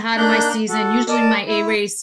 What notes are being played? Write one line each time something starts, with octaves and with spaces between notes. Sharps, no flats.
A#3 D4 D#4 A#5 F#6 G6
F#4 A4
A#4 D5 D#5 A5
E4